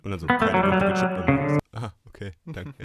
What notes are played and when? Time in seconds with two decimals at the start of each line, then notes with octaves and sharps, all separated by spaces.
0.30 B3
0.42 A3
0.54 F#3
0.63 G3
0.72 F#3
0.81 G3
0.91 F#3
1.28 C#3
1.38 D3